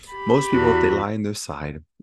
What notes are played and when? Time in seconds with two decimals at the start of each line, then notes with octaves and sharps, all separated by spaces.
0.12 G4 B5
0.53 E2 F#4